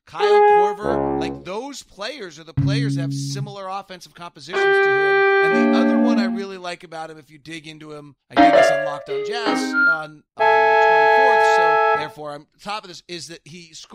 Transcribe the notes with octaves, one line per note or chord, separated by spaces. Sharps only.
G#4
C#2
C#3
G4
A3 A#3 D4 C#5
C#4 D#4 D5 F5
C#5 D5 E5 F5
G#4
C4 D#4
F6
A4 E5 G#5